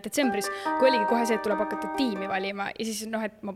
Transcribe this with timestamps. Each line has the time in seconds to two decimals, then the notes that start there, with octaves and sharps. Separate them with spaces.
0.23 G4
0.44 D5
0.65 D#4
0.87 D#4
1.08 G4
1.29 D5
1.51 D#4
1.72 D#4
1.94 G4
2.16 D5